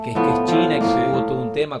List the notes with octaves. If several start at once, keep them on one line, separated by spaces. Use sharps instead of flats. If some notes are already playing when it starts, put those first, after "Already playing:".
Already playing: A3
A2 F3 B3
A2 F3
A2 F3 A#3
A2